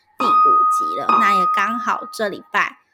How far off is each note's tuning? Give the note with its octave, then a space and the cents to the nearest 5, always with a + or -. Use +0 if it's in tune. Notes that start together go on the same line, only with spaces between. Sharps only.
D#6 +5
D#6 +5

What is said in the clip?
第五集了。那也刚好这礼拜